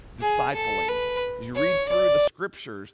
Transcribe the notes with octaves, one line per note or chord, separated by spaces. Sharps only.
G#4
A4
B4
C#5
D5